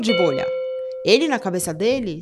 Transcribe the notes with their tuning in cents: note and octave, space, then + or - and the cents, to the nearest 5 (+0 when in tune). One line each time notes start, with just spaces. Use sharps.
C5 -20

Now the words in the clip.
de bolha. Ele, na cabeça dele,